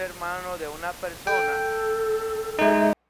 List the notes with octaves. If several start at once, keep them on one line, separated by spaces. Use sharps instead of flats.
A4 G5
G#3 D#4 E5